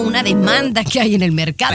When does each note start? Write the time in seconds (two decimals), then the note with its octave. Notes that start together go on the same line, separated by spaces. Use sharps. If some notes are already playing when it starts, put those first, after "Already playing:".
Already playing: B2 G3 D4 B4
0.26 D3 F#3 B3 D#4
0.44 C#5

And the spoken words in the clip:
Una demanda que hay en el mercado.